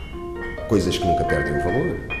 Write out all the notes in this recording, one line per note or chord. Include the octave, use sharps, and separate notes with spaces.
F4
A#4
D#5
F4
F5
F4
F5